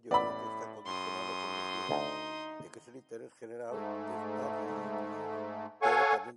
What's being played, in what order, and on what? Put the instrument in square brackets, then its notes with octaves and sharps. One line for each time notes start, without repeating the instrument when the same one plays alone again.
[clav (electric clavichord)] A1 B3 [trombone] A2 [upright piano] D5 B5
[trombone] F#2 [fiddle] C6 D#6
[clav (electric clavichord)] D2 [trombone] D#4
[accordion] G#2 A3
A4 C#5 F5 F#5 G#5 C#6